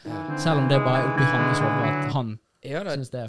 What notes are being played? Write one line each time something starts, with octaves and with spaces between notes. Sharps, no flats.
D#3 E3
D3 C4
D#3 E3
C#3 G#3
E3
D3 E3
D3 G#3
C#3 E3
D3 F#3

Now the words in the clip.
ja. Selv om det bare er oppi hans hode at han ja da, syns det er